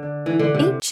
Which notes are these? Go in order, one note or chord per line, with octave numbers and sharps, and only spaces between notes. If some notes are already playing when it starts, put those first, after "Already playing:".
Already playing: D3
E3
D3
C3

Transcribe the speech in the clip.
Each